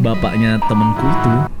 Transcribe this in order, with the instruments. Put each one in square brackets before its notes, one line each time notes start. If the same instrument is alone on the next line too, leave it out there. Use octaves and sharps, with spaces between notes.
[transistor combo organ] D#5 B5
[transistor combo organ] D4 [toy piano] A#5
[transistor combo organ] G#2 D#3 F#3 [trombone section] D#4 E4 F#4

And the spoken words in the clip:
bapaknya temanku itu